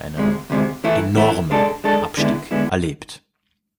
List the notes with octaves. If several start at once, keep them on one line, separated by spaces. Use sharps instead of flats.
D2 C3 G#3
D2 C3 G#3
E3 A3 E4
E3 A3 E4
G#3 D4 A4
G#3 D4 A4
D3 G#3 B3 E4
D3 G#3 B3 E4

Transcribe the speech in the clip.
einen enormen Abstieg erlebt.